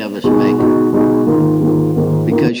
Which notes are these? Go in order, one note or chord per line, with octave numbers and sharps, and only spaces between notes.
B2 G#3 D#4 F#4
B2 G#3 D#4 F#4
B2 G#3 D#4 F#4
G#2 D#3 A#3 F4
G#2 D#3 A#3 F4
G#2 D#3 A#3 F4
D#3 A#3 F4